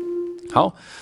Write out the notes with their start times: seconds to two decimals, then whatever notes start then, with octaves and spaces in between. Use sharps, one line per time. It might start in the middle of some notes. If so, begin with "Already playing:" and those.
Already playing: F4
0.52 D#4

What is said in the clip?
好，